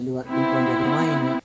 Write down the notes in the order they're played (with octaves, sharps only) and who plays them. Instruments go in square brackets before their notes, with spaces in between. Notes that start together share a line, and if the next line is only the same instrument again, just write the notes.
[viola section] B3 C4 E4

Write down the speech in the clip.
luar lingkungan dia bermain.